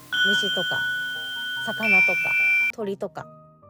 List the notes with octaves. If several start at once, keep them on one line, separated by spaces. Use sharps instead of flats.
F#6 G7
D7 E7